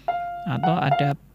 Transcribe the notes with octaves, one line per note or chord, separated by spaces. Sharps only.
F5
F#5
F5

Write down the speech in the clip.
atau ada